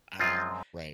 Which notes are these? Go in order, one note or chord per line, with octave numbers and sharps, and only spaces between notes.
F#2 F3 G#3 C4 F4